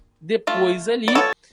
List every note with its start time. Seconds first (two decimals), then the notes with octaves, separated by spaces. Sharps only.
0.47 A3 F4
1.08 D5
1.15 B3 F4 A4 C#5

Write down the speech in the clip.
depois ali,